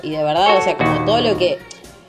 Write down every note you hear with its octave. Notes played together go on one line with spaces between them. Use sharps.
F#4 A4 C#5
A#1 D#2 F#4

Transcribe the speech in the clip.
Y de verdad, o sea, como todo lo que...